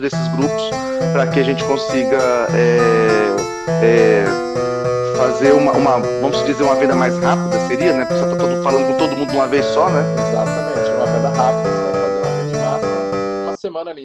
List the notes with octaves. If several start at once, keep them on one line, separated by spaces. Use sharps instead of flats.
E3
A3
C4
E3
E3
A3
C4
A4
E3
B3
F4
A4
E3
B3
F4
B2
B2
A3
C4
B2
B2
A3
C4
F3
F3
C4
E4
F3
F3
C4
E4
D4
A2
E3
A3
D4
A2
E3
A3
G2
G2
D3
A3
G2
G2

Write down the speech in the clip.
desses grupos, para que a gente consiga é, é, fazer uma, uma, vamos dizer, uma venda mais rápida, seria, né? Porque você está todo, falando com todo mundo de uma vez só, né? Exatamente, uma venda rápida, você vai fazer uma venda em massa, em uma semana ali,